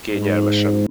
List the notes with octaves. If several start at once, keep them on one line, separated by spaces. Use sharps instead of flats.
G#2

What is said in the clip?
kényelmesen